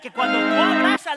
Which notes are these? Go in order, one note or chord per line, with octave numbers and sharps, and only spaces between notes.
G#3 C4 D#4 F5
E5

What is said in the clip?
que cuando tú abrazas